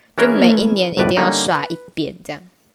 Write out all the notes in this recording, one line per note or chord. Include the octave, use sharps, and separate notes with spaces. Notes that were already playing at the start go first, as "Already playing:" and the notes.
E3 B3 C#4 E4 G#4 A#4
G1 C2 F2 A2 B4 D5
D3 G3 A#3 C#4 D#4
B4